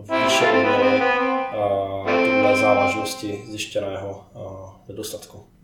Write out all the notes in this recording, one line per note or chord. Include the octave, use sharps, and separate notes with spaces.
C4 E4
E4 G4
F4 A4
C4
B3
B3
C4
B3
C4
F3 A3 C4
C4
C4